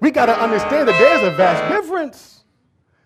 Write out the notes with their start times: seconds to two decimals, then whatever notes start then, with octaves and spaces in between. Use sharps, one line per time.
0.18 E2 D3 D#3 G#3
0.87 C5 E5
1.39 E2 A2 E3 G#3 A3 D4